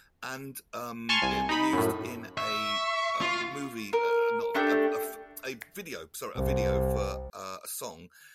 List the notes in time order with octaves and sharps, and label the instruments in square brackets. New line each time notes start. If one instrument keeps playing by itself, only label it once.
[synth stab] G#5 A5 C6 C#6 F6
C2 G#5
D#4 B5
F#2 A2
[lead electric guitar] E5 [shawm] C#6
[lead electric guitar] F4
[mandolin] A#4
A3 D4 G4 G6
[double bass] C2